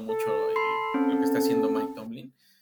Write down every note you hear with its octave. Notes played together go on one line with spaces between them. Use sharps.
A4
B5 C6 C7
C4 C#4